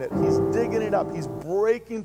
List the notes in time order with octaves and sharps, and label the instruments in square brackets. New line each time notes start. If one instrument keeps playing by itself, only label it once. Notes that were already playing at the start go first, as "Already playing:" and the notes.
[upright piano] G#1 G2 E3 G3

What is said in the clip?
it, he's digging it up, he's breaking